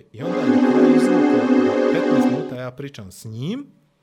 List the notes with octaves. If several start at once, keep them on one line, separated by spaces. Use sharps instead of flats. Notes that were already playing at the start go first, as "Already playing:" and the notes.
B3 C4 D4 F#4 G#4 C5